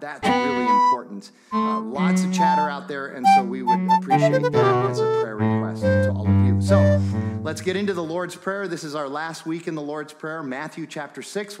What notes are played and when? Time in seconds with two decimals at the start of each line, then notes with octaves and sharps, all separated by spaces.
0.23 B3 G5
0.66 B5
1.52 A3 C6
1.96 F#3
2.38 A5
3.24 G3 G5
3.67 F#3 A5
3.89 A5
4.10 D3 G5
4.21 E5
4.32 C5
4.42 B4
4.53 B2 A4
4.63 G4
4.72 F#4
4.82 G4
4.96 A4
5.39 A2
5.82 G2 C5
6.25 G2
6.68 G2 D5
7.12 A2